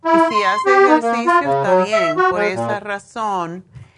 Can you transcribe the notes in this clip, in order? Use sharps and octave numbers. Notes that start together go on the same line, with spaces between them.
E4
C6
G4
D#4
A#3
F4
C#3
F#3
E5
F#4
G#3
A#2